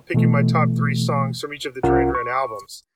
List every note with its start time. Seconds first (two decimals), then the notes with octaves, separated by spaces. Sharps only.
0.14 B2 E3 A3
1.83 C2 C#4 F4 A#4 F#5
2.15 C#6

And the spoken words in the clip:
picking my top three songs from each of the Duran Duran albums,